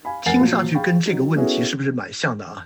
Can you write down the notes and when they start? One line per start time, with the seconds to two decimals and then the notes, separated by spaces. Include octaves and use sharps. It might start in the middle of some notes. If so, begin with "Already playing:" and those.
0.05 F5 G#5 B5
0.26 F1 A#4 F#5 G#5 A6 C7
0.40 A#2 F3 F#3
0.74 G#4 F5 G5 B5 C#6
1.06 F#3 D#4
1.36 B3 C#4 E4 F#4 G#4 A4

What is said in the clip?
听上去跟这个问题是不是蛮像的啊？